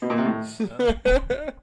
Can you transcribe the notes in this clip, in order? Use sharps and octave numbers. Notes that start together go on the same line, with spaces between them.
B2
A#2
C3
A2